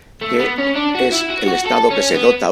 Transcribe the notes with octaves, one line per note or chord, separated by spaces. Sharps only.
A3
B3
C#4
D4
F#4
E4
F#4
F#4
A4
C#4
B3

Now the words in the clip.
que es el Estado que se dota a